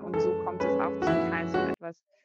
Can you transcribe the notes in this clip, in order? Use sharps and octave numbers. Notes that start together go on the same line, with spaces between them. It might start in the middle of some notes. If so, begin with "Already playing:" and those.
Already playing: G#3 C#4
E3 A4
G#3 C#4 B4
F#4
E3 E4
G#3 C#4 F#4